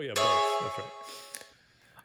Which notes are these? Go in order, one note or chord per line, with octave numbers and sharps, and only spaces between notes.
G#4 C#5 E5